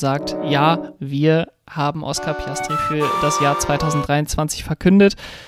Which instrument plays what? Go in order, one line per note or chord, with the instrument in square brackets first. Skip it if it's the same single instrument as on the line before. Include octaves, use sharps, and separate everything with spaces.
[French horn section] D3 F#3 D4 D#4
[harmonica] D4 F#4
[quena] F#5
[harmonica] D4 [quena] E6
[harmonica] F3 G3 A#5 [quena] D6
[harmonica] B3 D4 [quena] C#6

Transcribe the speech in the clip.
sagt, ja, wir haben Oscar Piastri für das Jahr 2023 verkündet.